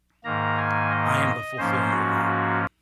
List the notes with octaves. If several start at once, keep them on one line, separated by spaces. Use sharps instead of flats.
G#2 D#3 A#3 A#5
G#5
D#5
G#2 F3 A#3 C#4 C5
F#4
F#4